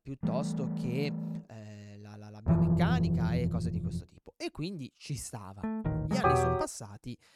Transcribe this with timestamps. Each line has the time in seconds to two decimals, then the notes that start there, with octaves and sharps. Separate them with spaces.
0.23 E3 G3 A3
2.46 E1 F#2 E3 F3
5.63 A3
5.85 D#1 A1 D#3
6.11 C#3 F#3 G#3
6.24 E2 B2 F#3 G4 D#6